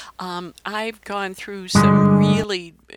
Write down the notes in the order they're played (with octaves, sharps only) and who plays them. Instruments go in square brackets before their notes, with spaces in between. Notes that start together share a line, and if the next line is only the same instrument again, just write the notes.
[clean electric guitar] G2 D3 G#3